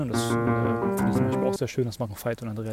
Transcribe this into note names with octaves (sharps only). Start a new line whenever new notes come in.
A#2
A#2
A#2
A#2
G3
C2
C3
G3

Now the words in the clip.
und das äh, finde ich zum Beispiel auch sehr schön, das machen Veit und Andrea